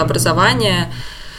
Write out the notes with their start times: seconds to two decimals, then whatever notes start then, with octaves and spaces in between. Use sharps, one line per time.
0.01 B1 A2 D#3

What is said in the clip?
образование